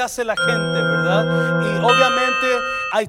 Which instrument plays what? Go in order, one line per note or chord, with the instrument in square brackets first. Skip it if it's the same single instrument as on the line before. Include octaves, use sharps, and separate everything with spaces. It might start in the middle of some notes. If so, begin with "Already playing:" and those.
[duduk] E3 [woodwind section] B3 C5 [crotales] F6
[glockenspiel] D#6 F#7 G7 [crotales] A#6 E7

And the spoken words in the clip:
hace la gente, ¿verdad? Y obviamente hay